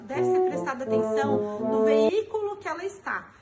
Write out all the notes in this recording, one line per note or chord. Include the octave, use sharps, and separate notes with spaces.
B2 F#4
A2 F3
A2 F3 A3
A2 F3 G#3
B2 A3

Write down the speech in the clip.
deve ser prestada atenção no veículo que ela está.